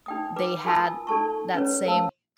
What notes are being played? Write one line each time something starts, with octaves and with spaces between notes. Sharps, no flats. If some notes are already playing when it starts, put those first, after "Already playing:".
D#4 G5 D#6
B4 D6
F4 A#4 G#5 A5 D#6 E6
D#4 A4 A5 C#6
C#4 B4 C#5
A#4 C5 F5 A5 E6